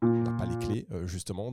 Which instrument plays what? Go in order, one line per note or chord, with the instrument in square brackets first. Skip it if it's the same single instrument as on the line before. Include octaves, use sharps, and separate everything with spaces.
[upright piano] A#2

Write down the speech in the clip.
on n'a pas les clés justement.